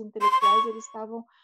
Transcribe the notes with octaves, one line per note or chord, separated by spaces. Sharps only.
C6
C6
C#6